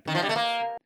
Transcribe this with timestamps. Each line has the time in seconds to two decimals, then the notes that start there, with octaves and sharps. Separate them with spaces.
0.07 D#3
0.15 F3
0.22 G3
0.29 A3
0.36 A#3